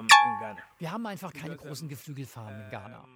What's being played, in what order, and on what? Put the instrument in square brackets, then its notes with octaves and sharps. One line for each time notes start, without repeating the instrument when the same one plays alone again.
[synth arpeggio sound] G#5 A5 C#6 G#6 A6 D7